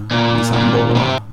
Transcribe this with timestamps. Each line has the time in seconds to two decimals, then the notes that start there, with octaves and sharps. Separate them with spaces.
0.11 A#2
0.53 A#2
0.95 C3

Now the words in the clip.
min sambo var